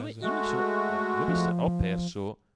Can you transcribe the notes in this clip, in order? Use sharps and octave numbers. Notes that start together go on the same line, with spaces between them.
G#3 A3 F#4
F3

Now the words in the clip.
io, io mi sono, allora, io mi sarò perso